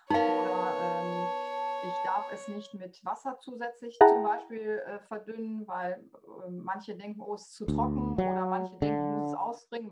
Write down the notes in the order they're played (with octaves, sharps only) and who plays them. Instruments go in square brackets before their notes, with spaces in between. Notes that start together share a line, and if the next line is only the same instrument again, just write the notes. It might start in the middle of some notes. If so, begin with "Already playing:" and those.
[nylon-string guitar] B3 A#4 [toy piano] D#4 F5 [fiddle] C#5 [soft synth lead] A5
[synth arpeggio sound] E4 G#4 F#5 G5 A5 A#5
[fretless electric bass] D2
F#3
D3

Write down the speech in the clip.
Oder ähm, ich darf es nicht mit Wasser zusätzlich zum Beispiel äh, verdünnen, weil äh, manche denken, oh, es ist zu trocken oder manche denken, ich muss es ausbringen,